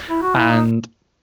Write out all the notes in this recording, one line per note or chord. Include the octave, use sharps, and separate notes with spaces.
E4
F#4
E4
D#4